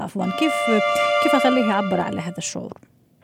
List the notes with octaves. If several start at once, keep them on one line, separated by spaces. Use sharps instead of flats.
D5 F5